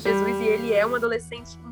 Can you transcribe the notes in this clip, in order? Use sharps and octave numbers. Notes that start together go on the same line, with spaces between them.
G3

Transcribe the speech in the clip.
Jesus e ele é um adolescente